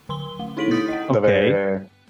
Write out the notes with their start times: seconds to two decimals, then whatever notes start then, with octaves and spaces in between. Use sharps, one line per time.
0.09 D3 C6 G7
0.39 A3
0.57 D#4 E4 A4 B6 D7 F#7
0.71 D#6 G6 A6
0.88 D#5 F#5